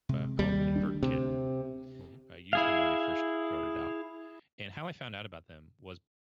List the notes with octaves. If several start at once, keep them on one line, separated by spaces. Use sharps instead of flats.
C3 G#3
D#2 G3
D2 A3 D4
C3
E4 G#4 F5